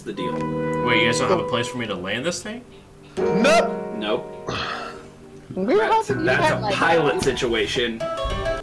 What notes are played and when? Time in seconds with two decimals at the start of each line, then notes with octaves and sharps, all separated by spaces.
0.19 D#2 B3 G4 B4
3.17 F#3 G#3 F#4 A#4
6.10 B1 C4 F#4
6.82 A#4 F5 F#5 A5 B5
8.00 E4
8.17 C#5
8.30 G3
8.45 E4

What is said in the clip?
the deal? wait, you guys don't have a place for me to land this thing? Nope. Nope. We were That's, hoping you that's had a like pilot situation.